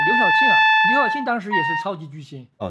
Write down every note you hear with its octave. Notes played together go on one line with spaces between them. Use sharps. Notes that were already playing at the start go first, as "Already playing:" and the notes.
Already playing: A5
A#5